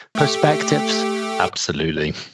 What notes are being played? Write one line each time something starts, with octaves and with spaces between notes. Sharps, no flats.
A3 G4